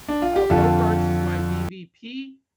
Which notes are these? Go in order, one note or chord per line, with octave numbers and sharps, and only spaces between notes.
D4
F4
G4
F2 D3 F4 A4